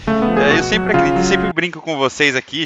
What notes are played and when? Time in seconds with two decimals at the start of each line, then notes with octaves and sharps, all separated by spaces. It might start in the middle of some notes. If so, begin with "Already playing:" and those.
0.07 C#3 A3
0.22 B3
0.28 F3
0.37 G#4
0.50 B2 F#4
0.72 F#3
0.94 C#3 F4
1.16 F#3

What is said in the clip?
É, eu sempre acredito e sempre brinco com vocês aqui.